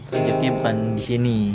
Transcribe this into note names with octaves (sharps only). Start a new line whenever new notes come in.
C3 D#3 G#3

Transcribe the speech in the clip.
Rezeki bukan di sini.